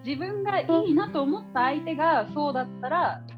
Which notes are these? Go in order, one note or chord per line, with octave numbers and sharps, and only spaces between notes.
E4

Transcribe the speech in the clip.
自分がいいなと思った相手がそうだったら